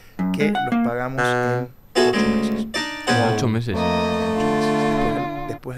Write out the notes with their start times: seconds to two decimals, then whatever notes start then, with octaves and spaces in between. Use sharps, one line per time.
0.19 F#2
0.40 G#3
0.55 F#5
0.72 A#3
1.18 B2
1.96 B3 F4 F#4 G#4 A4 E5
2.13 D2 C#3 G#3
2.74 D4 D#4 D5
3.07 B3 C#4 D4 G#4 C5 F#5
3.74 F2 A3 A#3 D#5
4.35 D3 F4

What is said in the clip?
que los pagamos en ocho meses. En Wow. ocho meses. En ocho meses, después, del- después